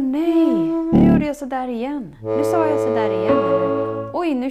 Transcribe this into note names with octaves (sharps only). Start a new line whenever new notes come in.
E4
D1
A2
C#4